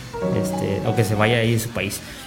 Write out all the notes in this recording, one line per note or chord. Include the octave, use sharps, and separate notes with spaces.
A#4
F#2 D#3 F#3 C#5
G#5
F#5
F#5